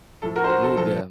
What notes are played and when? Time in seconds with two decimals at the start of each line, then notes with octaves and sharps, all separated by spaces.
0.22 A2 F3 A4
0.35 F#4 A#4
0.44 C5
0.49 F#4 A#4
0.63 A4
0.77 A#2 F3 A4